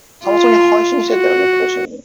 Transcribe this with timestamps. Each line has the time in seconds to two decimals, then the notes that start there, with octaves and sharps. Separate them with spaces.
0.25 F4
1.10 F#4